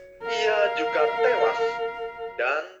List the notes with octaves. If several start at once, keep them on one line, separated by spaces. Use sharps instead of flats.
A#4 F5